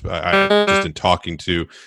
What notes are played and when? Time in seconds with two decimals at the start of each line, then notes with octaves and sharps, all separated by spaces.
0.33 G3
0.50 G#3
0.67 G3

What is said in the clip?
I, I just in talking to,